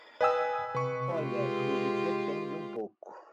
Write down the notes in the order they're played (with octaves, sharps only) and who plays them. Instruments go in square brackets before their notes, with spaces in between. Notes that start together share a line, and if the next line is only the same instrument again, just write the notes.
[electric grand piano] B4 G#5 D#6 [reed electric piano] D#5 G5 E6
[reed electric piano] C3 [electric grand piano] B4 C#6
[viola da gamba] G#3 F4 G4